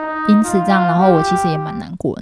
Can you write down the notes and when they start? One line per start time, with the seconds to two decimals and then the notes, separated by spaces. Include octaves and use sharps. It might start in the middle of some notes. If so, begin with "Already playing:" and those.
Already playing: D#4
0.44 F4
0.99 G4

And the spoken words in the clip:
因此这样，然后我其实也蛮难过。